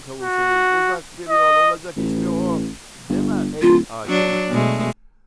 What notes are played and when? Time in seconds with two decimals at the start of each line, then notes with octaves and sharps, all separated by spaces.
0.20 F#4
1.29 D#5
1.96 A1
3.09 G1
3.62 D1 F4
4.06 F#3 D4
4.49 B2 G#3 A3